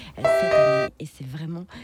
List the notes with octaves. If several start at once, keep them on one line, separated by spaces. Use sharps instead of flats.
G4 E5
D#5